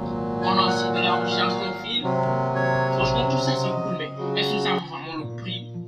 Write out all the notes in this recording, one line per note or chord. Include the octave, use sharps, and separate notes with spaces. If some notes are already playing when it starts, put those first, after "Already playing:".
Already playing: A#2 F#3
G#5
F#5
F5
F5
F#5
F5
C3 F#3
C#5
D#5
C#3 F#3